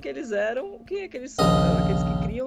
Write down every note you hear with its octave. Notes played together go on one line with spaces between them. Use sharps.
A#1 D#2 C#3 D#5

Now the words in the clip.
que eles eram o que é que eles são, né? Aqueles que criam